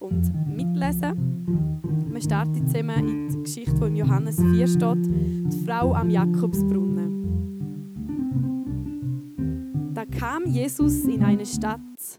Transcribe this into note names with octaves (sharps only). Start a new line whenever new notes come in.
F2 F3
D#3
D3
F3
D2
C3
F3
D#2 D#3
F3
D3 D#3
D3
D2 D#3
C3
D2 D3
D3
C2 D#3
C3
F2 F3
D3
D#2
D3
F2 F3
D#3
F3
D3
D#2 G3
D3
F2
D3
D2
D4
C4
C3 B3
C4
C2 D4
D4
C3
D#2 C4
D3
C2
C3
C2 D4
C4
C3 G#3
B3
D2